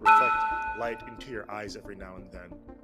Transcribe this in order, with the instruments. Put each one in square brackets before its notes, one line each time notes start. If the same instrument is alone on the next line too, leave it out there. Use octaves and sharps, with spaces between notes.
[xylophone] A5 E6 F#6 D#7